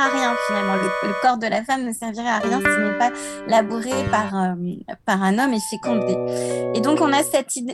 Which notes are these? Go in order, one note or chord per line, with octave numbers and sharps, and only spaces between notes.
B4 D5 D#5 C#6
G3 D5
D4
G2
A5
B2 D5 D#5
C#5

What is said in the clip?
à rien finalement. Le, corps de la femme ne servirait à rien s'il n'est pas labouré par, euh, par un homme et fécondé. Et donc, on a cette